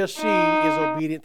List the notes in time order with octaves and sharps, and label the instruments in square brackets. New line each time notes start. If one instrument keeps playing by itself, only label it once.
[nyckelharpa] D#4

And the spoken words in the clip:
or she is obedient